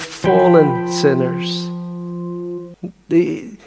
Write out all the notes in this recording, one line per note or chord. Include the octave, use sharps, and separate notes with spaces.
F3 G5 B5 G6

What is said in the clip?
fallen sinners. The,